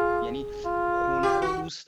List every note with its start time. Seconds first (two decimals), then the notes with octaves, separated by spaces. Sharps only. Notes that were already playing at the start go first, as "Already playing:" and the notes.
Already playing: F4 G#4
0.66 F4
1.23 G4
1.42 F#4